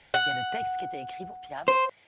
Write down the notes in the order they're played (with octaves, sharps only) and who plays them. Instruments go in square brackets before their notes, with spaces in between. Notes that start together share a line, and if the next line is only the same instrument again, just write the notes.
[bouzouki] F#5
[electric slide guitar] C5